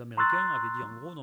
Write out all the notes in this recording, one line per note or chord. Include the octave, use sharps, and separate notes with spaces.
A#5 C6 C#6 E6 F#6 A6